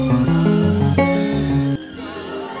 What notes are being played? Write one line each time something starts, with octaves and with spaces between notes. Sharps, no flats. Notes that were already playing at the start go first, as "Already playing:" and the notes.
Already playing: C#2 C4 C5
B2
E3
G#3
F#2
C#3
F3 C#4 C#5
G#3
D2
C#3